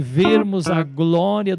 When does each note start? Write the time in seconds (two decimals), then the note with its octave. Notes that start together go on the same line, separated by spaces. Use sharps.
0.25 A3 D4 F4
0.66 E3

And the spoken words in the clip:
vermos a glória